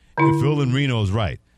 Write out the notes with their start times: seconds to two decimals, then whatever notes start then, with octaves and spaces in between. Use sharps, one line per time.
0.18 D3 E4